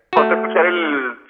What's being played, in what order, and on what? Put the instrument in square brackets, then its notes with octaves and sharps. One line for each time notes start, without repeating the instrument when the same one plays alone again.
[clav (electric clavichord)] A3 F#4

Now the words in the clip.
ponte a escuchar el...